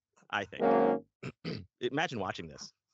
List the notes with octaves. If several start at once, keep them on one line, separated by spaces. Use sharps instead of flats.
G#1 G#2 F#3 A#3 C#4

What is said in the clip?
I think. Imagine watching this